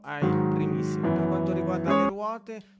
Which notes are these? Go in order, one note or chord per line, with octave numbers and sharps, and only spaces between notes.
G#2 D#3 F#3
F#2 E3 B3
G#3 C#4 G#4 C#5